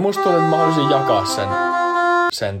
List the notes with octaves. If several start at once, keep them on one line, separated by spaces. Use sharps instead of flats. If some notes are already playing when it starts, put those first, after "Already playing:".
G4
G4
E4
G4
E4
C4
F4
F4
F4